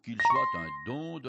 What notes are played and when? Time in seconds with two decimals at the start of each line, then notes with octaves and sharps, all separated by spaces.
0.20 A#6
0.25 A#5
0.30 C#6
0.36 C6